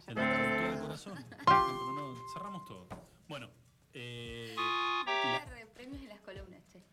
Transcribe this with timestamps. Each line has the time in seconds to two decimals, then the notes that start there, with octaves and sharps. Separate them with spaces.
0.17 D2 C4 A4 C5
1.47 F4 G4 C6
4.57 F4 G#5 C#6 D#6
5.07 G4 C#5 E5 G5 A#5 D6